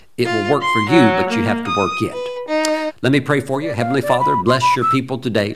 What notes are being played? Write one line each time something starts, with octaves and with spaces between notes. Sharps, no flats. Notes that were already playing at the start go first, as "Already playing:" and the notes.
F4
C6
F#3
A#3
D#6
B4
D#4
D5
F5
D5
B5
C6
B5
E6